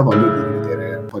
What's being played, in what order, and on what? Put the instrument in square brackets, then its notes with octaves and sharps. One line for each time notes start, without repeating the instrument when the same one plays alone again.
[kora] A2 C#3 E4